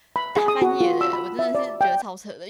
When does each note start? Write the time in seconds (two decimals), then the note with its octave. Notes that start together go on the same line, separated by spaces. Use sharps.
0.16 B5
0.37 G#4
0.48 D#6
0.62 F#4
0.81 F4
1.01 E6
1.13 B5
1.39 E5
1.55 D5
1.81 G5